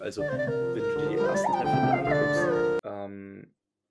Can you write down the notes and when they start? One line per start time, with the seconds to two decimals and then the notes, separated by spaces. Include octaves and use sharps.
0.18 D3 D5
0.28 C3 C5
0.37 D5
0.47 C3 A#4
0.62 F3
0.77 A#4
0.96 D3
1.05 F3
1.15 A#4
1.20 G3
1.25 C5
1.34 G3 D5
1.44 F3 A#5
1.53 G5
1.63 D3 G5
1.73 C3
1.83 C3
1.92 F3 F5
2.03 D3 F5
2.11 D5
2.21 D3
2.36 F3
2.51 A#4